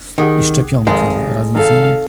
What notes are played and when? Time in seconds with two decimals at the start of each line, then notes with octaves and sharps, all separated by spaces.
0.18 D#3 G4 G#4 F#5
0.87 G#1 F2 G#3 A#4
1.55 G#1 A4 F5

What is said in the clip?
I szczepionki razem z nimi.